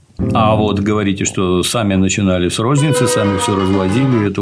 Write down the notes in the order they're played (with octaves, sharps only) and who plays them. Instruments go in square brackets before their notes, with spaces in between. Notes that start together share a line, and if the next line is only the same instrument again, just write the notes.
[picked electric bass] F#2 A2 C3
[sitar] B4
B3
D#4
C#3
A#3
F#3
C#4
D3
E4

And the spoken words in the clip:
А вот говорите, что сами начинали с розницы, сами все развозили, это